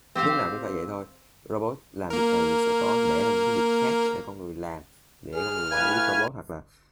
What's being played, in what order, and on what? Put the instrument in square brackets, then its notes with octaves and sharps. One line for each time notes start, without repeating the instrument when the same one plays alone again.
[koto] C4 G4 C5 F5
[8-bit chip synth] A#3 A#4
[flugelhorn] G#4 [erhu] F6
[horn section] A2 B4 [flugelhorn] F5 [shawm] G#5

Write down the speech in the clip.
lúc nào cũng phải vậy thôi. Robot làm việc này thì sẽ có, để ra những cái việc khác để con người làm, để con người quản lý robot hoặc là